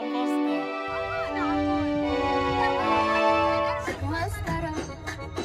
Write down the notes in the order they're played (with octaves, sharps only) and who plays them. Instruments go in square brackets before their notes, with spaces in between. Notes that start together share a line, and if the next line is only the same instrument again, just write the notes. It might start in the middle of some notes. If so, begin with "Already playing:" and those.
Already playing: [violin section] B3 D4 F#4
G4 B4 E5 G5
D4 G4 D5 G5
C#4 F#4 B4 F#5
A3 E4 A4 D5 A5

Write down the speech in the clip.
انبسطي أنا عبود. لا والله مو إني أنا أنا